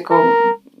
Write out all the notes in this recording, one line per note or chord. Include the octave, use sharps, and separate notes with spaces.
A#4